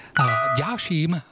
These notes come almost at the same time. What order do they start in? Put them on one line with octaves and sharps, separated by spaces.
F#6 D#6 D6 E5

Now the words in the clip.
Ďalším,